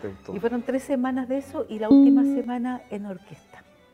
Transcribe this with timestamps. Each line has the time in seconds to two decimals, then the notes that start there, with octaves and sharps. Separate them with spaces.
1.91 C#4